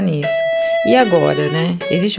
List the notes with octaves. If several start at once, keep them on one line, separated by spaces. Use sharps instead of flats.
E5
F#4
C#5